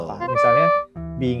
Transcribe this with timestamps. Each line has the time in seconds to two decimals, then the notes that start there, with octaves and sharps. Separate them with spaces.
0.21 F4
0.28 C5
0.35 D5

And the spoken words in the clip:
apa? Misalnya being